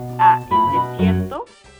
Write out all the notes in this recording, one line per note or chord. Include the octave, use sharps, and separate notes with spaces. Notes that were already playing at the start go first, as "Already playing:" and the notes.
Already playing: B2
A5
A2 B5
C#3
B2
F#2 F#3